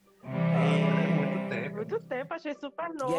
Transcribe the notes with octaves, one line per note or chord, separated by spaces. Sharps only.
C3 E3 G3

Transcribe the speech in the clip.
Ah, é... é... muito tempo. Muito tempo, achei super novo.